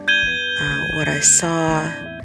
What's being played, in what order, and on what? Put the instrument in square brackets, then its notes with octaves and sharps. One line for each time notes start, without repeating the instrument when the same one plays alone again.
[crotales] G6 G#6 D#7 G7